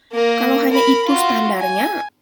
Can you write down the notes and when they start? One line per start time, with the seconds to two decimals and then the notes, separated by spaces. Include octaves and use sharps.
0.12 A#3 A#4
0.70 A#4 B5
1.07 F4 F#4
1.58 G#5